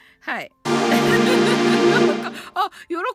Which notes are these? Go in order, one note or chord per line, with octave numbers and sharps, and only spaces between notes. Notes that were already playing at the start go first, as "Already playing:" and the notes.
D3 G#3 A#3 F4 G4